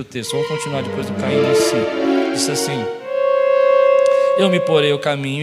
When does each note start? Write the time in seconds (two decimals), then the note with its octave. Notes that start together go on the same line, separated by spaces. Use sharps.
0.17 A#4 B5 C6
0.67 G2 G#3
1.10 E4 F4 A4 D5 D#5 F5
1.84 C#4 E4 F#4 F5 G5
2.35 A#4 F#5
3.04 C5 C#5